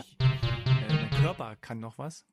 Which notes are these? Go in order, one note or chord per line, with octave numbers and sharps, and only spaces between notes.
C3
A#2
C3
D#3
C#3